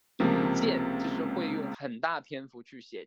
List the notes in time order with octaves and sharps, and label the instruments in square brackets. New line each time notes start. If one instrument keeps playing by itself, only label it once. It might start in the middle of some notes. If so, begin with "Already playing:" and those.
[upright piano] C#2 C3 F3 A#3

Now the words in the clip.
淫贱，就是会用很大篇幅去写。